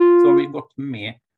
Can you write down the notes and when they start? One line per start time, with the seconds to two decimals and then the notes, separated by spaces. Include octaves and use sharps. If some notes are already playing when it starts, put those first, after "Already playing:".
Already playing: F4